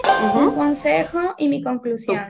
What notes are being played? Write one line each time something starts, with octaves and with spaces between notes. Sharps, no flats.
F3 C#5 G5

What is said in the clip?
un consejo y mi conclusión.